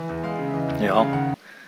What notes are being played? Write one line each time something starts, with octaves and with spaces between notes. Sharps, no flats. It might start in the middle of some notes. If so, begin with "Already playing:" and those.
Already playing: E3
E2
G#3 F5
C#3
E5
E3 D#5
E2
G#3
F5
C#3
D#3 F#5